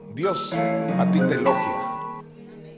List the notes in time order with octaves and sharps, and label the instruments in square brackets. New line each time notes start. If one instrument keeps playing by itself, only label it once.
[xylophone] E6
[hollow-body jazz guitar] E3 A3 [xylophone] C#5 F5
[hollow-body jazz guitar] F#2 C#3 D#4
[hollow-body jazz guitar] C3 [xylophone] G#4 C5 F#6
[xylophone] G5 A5 C#6 [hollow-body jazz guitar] B5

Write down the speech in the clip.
Dios a ti te elogia.